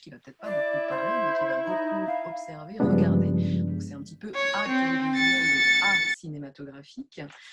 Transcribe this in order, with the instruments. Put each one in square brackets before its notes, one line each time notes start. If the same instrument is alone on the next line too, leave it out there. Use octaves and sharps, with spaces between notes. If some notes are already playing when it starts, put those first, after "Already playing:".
[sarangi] E4 [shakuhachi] D5
[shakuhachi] C5
D#4
F5
[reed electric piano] G2 C#3 F3 G#3 B3 D4
[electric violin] C#5
C4
A6 C#7